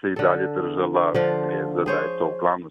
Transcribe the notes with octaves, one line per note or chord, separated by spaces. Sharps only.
D3 A4
D3 F3 F4
G#4 C5 C#5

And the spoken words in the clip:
je i dalje držala teza da je to uglavnom